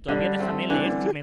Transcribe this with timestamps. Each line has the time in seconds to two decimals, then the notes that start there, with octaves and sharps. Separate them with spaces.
0.08 D3 G3
0.39 A3 C4
0.69 D3 E3